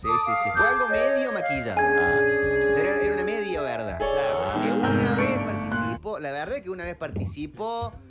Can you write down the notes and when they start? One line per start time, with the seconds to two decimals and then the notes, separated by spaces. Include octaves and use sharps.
0.06 A4 D6 D#6
0.25 F5
0.57 G#4 A4 D6 G6
0.89 C#5 D#5
1.20 C#5
1.41 F5
1.77 C#4 D4 G#4 G#5 G#6
3.57 E5
4.00 G#4 A4 C#5 D5
4.54 D#3 G#3 B3
4.83 F1 G#2 A#4 E6 G6
5.18 G1 A3 D4 C#6 C#7 D7
5.72 A#2 C6 F#6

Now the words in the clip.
Sí, sí, sí. Fue algo medio maquillado. Ah, O sea, era, era una media verdad. Claro, Ah. Que una vez participó, la verdad es que una vez participó